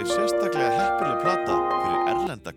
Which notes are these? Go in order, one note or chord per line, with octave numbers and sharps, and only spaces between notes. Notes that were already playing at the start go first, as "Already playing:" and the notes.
Already playing: A#3 F4 F5
D5
D5
A#3 F4 G5
F5
D#5
D#5
G#3 C4 F4
C6
A#5